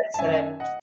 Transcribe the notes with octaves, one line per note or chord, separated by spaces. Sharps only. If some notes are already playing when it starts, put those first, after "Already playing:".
A5
F#2 D#3 E5 G#5
D#5 F#5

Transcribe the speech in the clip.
essere